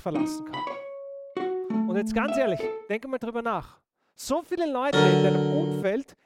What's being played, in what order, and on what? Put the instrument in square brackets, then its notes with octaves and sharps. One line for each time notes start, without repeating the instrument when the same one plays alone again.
[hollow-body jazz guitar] D#4
B5
C#5
F#4
A3
E5
A4
[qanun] D3 [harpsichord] F#3 A#4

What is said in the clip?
verlassen kann? Und jetzt ganz ehrlich, denke mal drüber nach. So viele Leute in deinem Umfeld